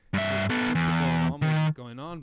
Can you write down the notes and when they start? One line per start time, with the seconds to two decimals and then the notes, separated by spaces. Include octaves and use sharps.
0.14 G2 E5
0.50 B3 A4
0.75 E2
1.42 D#3